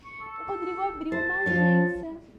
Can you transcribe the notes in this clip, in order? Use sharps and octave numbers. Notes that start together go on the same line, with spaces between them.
C#6
A4
C5 A5
F3 F4 C#5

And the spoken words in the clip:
O Rodrigo abriu uma agência